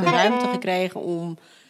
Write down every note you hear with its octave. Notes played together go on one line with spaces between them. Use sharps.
F4
B3
E5
G#4
B3